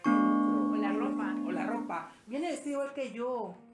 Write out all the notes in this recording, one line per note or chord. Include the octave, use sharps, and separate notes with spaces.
A3 B3 D4 C#6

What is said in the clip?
Ay, el otro. O la ropa. otro, O la ropa. Viene vestido igual que yo.